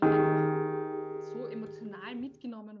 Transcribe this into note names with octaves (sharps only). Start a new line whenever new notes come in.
D#3 G4 G#4